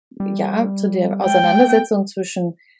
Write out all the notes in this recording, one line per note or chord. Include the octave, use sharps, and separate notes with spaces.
G3
G#3 G5
G#3
A#3
B3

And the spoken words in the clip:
ja, zu der Auseinandersetzung zwischen